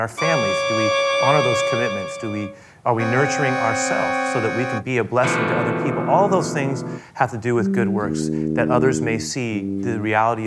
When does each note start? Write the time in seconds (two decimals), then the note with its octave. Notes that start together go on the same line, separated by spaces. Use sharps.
0.19 C#5 D6
2.99 C4 C#5 F#5 G5 C#6 D#6
5.23 B2 D3 E3 F3 A3
7.59 G3
8.02 D#2
9.52 G2